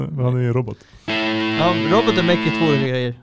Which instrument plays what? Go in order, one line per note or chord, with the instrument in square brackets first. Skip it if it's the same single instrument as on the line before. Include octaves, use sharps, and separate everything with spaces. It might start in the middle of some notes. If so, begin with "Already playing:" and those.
[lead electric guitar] A3 E4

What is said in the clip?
han är ju en robot. Ja, robot och meck är två olika grejer.